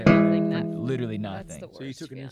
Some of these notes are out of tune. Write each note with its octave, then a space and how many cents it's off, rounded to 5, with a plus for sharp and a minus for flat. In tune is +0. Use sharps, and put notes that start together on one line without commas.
E3 +10 G#3 -30